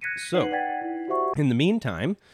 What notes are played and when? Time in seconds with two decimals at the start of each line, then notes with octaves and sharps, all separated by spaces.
0.01 F#6 G#6 A#6 B6 C#7 D#7
0.33 D#4 B4 D5 F#5 C7 F#7
0.52 D5 F#5 G5 G#6 A6 B6
0.81 E4
1.08 F#4 G4 C5 E5 F#5 C#6